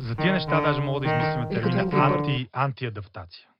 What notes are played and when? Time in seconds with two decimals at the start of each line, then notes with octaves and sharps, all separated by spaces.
0.19 D#3
0.48 D3
1.05 D#3
1.64 F3
1.93 D3